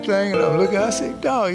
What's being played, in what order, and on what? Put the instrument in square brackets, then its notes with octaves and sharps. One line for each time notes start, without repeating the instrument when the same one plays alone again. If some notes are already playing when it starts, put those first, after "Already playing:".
Already playing: [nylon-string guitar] A#3 D4
[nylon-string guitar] E3 [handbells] A#4
[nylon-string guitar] A3 C4 E4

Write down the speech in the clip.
thing, and I'm looking. I said, "Dog,